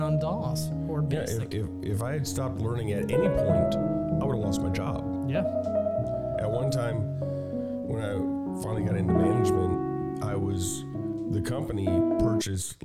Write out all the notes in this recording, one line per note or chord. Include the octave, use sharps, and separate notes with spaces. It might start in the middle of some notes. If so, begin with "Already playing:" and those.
Already playing: D#2 D#5
A#3
D#2
C#4
A#3
F#2
F#2
A#3
F#2
C#2
G#3
A#4
C#2 B4
C#5
D#5
E1 E5
D#3
E1
C#4
A#3
F#2
B3 D#5
E5
D#5
G#3 E5
D#5
E5
B1 D#5
E5
D#5
F#1 E5
D#5
E5
D#5
C#3
F#1
F#2 C#5
B3
F#2
C#4
F#3
A#1
G#3 F#4
E4
F#4
E3
C#2
C#2
E3
C#2
G#2 E4
B3
G#2
B3 E4
E4
G#3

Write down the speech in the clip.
on DOS or Yeah, Basic. if, if if I had stopped learning at any point, I would have lost my job. yeah. At one time, when I finally got into management, I was the company purchased